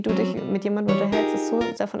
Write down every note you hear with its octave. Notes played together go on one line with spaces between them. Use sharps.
F#3 C4 C#4
G3
E3 G3 C#5
D#4 F4 G4 G#4 A#4
F4 A#4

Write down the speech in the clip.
du dich mit jemandem unterhältst, ist so davon